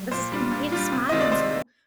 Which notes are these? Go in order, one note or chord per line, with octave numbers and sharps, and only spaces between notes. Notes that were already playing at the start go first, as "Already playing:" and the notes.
A#2 C5
G3 D4 F4
A#2
G3 D4 F4
C3
D#3 G#3 C4 F4 D#5
D5
C3 C5